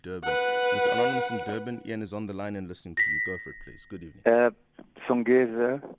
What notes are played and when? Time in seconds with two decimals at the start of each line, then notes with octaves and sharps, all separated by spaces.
0.24 B4 F#5
2.97 A#6 B6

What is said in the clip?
Durban. Mr. Anonymous in Durban, Ian is on the line and listening to you. Go for it, please. Good evening. Uh, Songeza,